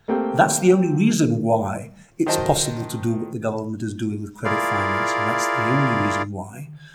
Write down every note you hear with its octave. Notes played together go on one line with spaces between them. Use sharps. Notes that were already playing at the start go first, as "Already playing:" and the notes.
A3 A#3 C4 G4 G5
D#3 F#3 C5 D#5 A5
E4 F4 G#4 A#4 D5 F5